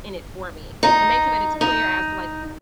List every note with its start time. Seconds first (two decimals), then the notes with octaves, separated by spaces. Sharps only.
0.83 D#4
1.61 D#4